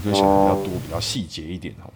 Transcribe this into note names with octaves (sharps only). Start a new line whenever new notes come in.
G2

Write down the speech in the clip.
就会想的比较多，比较细节一点哦。